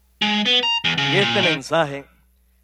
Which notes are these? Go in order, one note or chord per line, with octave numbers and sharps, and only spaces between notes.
G#3
B3
A#5
E2
C#3
A#2
D#3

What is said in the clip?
Y este mensaje,